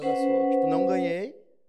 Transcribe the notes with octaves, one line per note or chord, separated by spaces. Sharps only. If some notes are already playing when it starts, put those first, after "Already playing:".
C#4 B4 C5 F#5